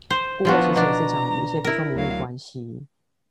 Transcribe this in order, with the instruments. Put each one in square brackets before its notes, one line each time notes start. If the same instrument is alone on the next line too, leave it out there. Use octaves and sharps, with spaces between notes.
[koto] C5
[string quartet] E3 B3 D4 [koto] F3 F4 F#4
[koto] B2 D4 [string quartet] A#5
[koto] E4 A#4
[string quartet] D2 F#3 F5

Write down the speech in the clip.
《孤味》其实也是讲一些比如说母女关系，